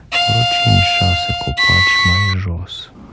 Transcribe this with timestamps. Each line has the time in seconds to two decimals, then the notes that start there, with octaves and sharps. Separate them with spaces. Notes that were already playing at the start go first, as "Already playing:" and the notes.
0.12 F5
1.58 C#6 B6